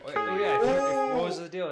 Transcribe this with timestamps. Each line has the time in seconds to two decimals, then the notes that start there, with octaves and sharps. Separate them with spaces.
0.16 G#4